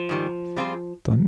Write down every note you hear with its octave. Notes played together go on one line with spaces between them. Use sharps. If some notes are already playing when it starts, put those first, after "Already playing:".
Already playing: F3
G#2 D#3 G3
G3 C4 F4 G#4 C5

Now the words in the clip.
dann